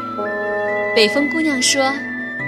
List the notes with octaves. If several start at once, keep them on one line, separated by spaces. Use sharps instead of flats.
G#3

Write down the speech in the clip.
北风姑娘说。